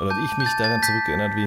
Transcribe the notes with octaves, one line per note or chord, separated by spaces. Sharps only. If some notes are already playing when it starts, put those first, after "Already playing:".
Already playing: D6
A5 G6
A5
G6
A5 A6
A5 A6
A5 G6 B6